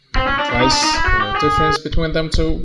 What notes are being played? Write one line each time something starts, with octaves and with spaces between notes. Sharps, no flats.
C4
C#4
D4
D4
D#4
D4
D#4
E4
F#4
G4
G#4